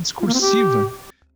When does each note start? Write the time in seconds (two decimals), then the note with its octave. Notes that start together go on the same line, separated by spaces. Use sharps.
0.20 F4
0.27 A#3
0.34 C4
0.41 G4